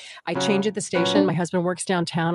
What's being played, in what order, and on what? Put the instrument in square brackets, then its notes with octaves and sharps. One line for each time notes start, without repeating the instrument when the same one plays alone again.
[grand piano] C#3 F#3 C#4 F#4
A#2 F#3 C#4 F#4 B4
[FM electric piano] D4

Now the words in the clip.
I change at the station. My husband works downtown.